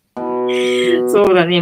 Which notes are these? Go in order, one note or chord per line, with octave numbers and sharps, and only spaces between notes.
B2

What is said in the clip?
そうだね。